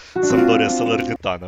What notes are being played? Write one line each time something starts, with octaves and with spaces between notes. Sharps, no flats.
F#4
D4
C4
F4